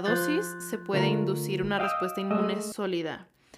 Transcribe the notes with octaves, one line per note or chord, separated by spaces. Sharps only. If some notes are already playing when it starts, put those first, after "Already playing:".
F3 C6 F#6 G6 A6
D3 A3 F4 A#4
D#5 F5 G5 D#6 E6
G#3 A3 D#5 E6